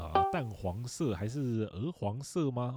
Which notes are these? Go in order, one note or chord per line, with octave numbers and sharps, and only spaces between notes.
G4